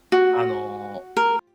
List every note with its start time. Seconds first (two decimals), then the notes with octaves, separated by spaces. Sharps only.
0.12 F#4
1.17 A#4